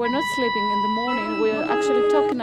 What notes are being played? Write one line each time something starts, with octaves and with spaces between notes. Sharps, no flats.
B5
E6
G#4